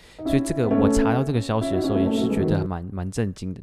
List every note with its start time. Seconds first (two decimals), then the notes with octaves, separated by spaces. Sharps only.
0.19 D#4
0.25 C#4 E4
0.64 B3
0.71 A3 C#4
1.61 C#4 E4
1.73 D#4 F#4
1.84 C#4 E4
1.95 A3 C#4
2.06 A3 C#4
2.18 F#3 A3
2.29 E3 G#3
2.40 D#3 F#3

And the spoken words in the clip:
所以这个我查到这个消息的时候，也是觉得还蛮蛮震惊的。